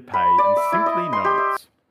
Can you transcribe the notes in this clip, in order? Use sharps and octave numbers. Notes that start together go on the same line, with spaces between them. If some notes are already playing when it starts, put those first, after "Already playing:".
B5
D5
E5
E4
D#5
C6
G4
E5